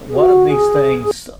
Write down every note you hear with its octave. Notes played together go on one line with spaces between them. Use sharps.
G#4
F#4
G#4